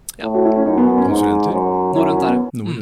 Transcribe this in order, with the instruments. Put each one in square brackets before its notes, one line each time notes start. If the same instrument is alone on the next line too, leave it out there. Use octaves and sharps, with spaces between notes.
[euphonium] A2
[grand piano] F#4
E4
C#4
[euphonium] F#2 [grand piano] D#4
[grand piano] B3
B3
C#4
[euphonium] G#2 [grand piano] D#4
[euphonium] F#2
[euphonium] F#2 [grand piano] E4
[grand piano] C#4
B3